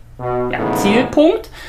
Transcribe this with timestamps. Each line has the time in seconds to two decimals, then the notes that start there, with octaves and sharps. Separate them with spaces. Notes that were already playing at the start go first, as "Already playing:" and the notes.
0.20 B2
0.58 G#1 A2 C#3 E3 B3 D#4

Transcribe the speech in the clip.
ja, Zielpunkt.